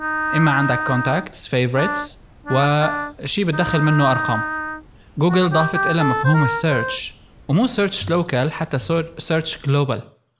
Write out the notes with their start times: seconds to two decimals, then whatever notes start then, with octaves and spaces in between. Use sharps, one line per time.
0.01 D#4
1.77 D4
2.47 D4
2.82 D4
3.53 D#4
5.29 F#4
5.52 G4
5.75 G4
5.99 A4
6.25 C5
6.34 A#4
6.69 C5